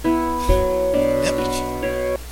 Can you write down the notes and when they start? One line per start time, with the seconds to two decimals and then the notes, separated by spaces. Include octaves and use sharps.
0.04 B3 E4
0.49 F#3
0.94 B2 D4
1.38 B3 F#4
1.82 B2 C#5